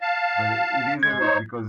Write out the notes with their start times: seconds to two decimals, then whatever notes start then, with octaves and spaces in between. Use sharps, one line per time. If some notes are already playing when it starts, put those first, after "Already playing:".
0.01 F5 A5
1.03 G#3 G#6
1.20 D#4 C5 C#5